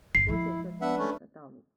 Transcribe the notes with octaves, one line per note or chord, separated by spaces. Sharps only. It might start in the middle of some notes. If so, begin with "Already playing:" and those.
G1 A2 C7
F3 G#3 E4
D4 B4 E5 F#5
A3 C#4